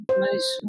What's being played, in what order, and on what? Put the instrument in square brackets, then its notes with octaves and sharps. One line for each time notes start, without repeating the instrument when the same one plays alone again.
[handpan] C5